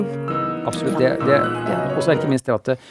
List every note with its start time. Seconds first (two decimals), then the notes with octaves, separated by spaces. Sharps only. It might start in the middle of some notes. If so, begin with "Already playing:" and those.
Already playing: C#3 A#3
0.28 E3 B3 D#4 E6
0.74 E3 A#3 D#4
1.20 A#2 G#3 B3 D#4 E6
1.31 E6
1.44 F#6
1.54 G#5
1.66 C#3 F#3 B3 D#4 E5
1.78 D#5
1.90 C#5
2.00 B4
2.12 D#3 F#3 B3 D#4 A#4